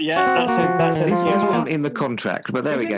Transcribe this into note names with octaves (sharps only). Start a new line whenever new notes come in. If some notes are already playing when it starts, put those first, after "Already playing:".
C#4 F#4
C4
B3
A#3 F#4
F3
E3
D#3
F3 F4
G3
G#3
A#3